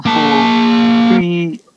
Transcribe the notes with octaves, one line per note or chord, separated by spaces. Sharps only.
A#3 A5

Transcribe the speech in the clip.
for pre